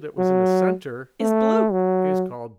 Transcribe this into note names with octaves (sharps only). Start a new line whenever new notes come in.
F#3
A3
F#3